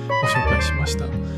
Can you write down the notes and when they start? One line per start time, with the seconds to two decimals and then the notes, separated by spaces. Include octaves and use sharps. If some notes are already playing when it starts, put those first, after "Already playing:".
0.11 B5
0.23 D#5
0.35 A5
0.47 D5
0.59 C5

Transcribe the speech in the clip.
ご紹介しました。ま